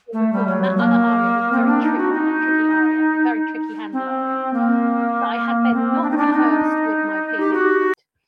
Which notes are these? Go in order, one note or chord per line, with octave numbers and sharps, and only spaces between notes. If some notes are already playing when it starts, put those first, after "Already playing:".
A3
G3
F#3
F#3
A#3
C4
D4
D#4
F#4
D#4
C4
A#3
C4
D4
D#4
D4
D#4
G4
F#4